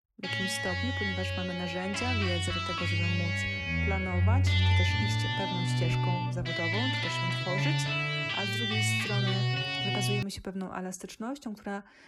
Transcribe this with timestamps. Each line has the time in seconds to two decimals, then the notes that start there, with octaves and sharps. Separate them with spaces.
0.23 A2 C#4
0.66 F#2
1.08 F#2
1.93 F#2 E4
2.21 F#4
2.50 E4
2.78 G2 C#4
3.63 E2
4.06 F#2
4.47 F#2 D4
4.90 A2
5.33 B2
6.17 B2
6.46 E4
6.60 A2
6.73 D4
6.94 D4
7.02 B2 E4
7.30 E4
7.45 C#3
7.58 D4
7.86 D3 E4
8.28 A2 G4
8.71 A2 F#4
9.00 G4
9.14 B2
9.27 F#4
9.56 C#3 F#4
9.84 B2